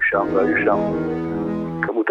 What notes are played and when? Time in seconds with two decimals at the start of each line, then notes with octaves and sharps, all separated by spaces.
0.13 E2 D#3
0.20 F2
0.28 E2
0.31 F2 B3
0.42 E2
0.49 F2 G#2
0.57 E2
0.64 F2
0.69 E2 G#3
0.87 E2 D#3
1.06 B3
1.24 G#2
1.43 G#3
1.61 E3